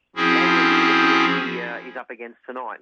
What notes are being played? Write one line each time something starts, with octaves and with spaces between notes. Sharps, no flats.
F3 C4 C#4 E4 F#4 G#4